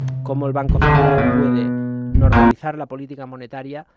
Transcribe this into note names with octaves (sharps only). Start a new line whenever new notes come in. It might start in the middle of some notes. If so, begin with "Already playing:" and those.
Already playing: C3
C#3
D3
C#3
B2
A#2
A2
A#2